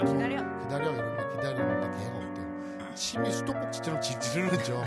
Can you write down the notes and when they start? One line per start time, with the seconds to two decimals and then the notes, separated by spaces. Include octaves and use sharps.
0.01 F#2 C#3 G3 A#3 C#4 G4
0.40 F#4
0.79 A#4
0.99 D5
1.18 C#5
1.38 D5
1.58 G2 F#3 B3 C#5
1.70 D5
1.82 C#5
3.15 A#2 A#3 C#4 D5
3.55 E5
3.94 E5
4.21 D5
4.47 C#5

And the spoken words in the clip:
안 먹- 기다려. 기다려 이러면 기다리는데 개가 어때요? 침이 수도꼭지처럼 질질 흐르죠.